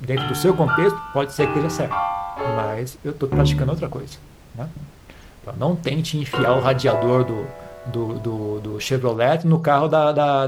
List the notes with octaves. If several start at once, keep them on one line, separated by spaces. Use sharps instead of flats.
D2 E6 G7
A5 D6 F6 F#6
F#1 D#3 G4 G#5 D6 E7
F5 G5 A5 B5 C#6 D6
C#4 G#4 A4 C#5
D2 F#3 B3
E1 B3 F#4 C6 F6 F7
F#4 B4 D5 E5 G#5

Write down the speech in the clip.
Dentro do seu contexto, pode ser que esteja certo, mas eu estou praticando outra coisa, né? Então, não tente enfiar o radiador do, do, do, do Chevrolet no carro da, da,